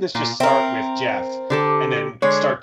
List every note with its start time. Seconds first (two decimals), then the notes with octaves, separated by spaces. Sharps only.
0.15 A#2 F4
0.40 C4 A#4 E5
1.50 D3 G4 A4
2.22 D3 G#3 C#5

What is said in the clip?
this just start with Jeff and then start